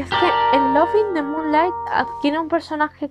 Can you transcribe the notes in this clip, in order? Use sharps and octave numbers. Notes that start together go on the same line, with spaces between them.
G4 A#4 D5 A5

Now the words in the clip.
es que en Love in the Moonlight adquiere un personaje